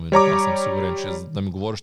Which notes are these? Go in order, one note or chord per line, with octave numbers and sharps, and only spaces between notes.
G3 C#5 A#5 D6